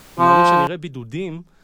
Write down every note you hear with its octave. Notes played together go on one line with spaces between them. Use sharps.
F3